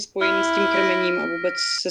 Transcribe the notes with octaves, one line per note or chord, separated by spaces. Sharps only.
E4 F6
A#6 B6 D7